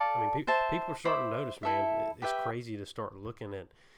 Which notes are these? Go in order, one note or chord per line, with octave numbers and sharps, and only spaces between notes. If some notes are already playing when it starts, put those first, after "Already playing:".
Already playing: A4 D5 F5 A5
C5 E5 A5
C5 E5 B5 D6
E4 A4 E5
G4 B4 E5 G5